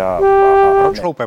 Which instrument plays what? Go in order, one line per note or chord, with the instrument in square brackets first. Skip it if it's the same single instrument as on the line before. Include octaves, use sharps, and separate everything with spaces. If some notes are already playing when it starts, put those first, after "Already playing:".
[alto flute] G4